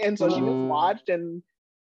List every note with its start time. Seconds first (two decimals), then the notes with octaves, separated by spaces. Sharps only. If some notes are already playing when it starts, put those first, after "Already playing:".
0.20 E3
0.28 F#3
0.35 C3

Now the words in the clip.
And so she just watched and